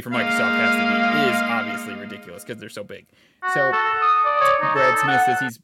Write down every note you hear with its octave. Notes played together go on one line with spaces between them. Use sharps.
G#3 A#3 D#4 F5
F#4
A4
D#6
D5
C#5
D#4
A4
A5
F#5